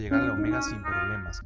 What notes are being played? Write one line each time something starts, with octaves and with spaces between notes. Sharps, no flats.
C#4 F4
D#4
C#4
D#4
F4